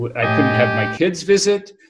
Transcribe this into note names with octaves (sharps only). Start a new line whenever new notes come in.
A2 G4 D#5 G#5